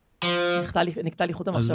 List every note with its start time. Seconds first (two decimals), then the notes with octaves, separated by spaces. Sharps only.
0.23 F3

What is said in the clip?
נקטע לי חוט אז המחשבה.